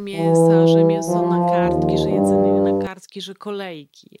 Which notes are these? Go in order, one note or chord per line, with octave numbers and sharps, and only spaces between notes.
E3
F3
D#2
G2